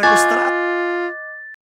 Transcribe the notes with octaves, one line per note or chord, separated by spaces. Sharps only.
F4 D#5 G#5 C#6 D6 F#6 A6